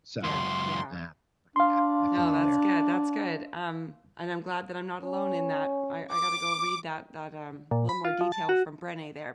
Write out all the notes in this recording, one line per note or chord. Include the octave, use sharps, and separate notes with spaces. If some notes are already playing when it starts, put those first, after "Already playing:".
C#2 F#2 C6
D4 F5 C6
C#4
D6
A#2
B5
F4
F3
A5
F#4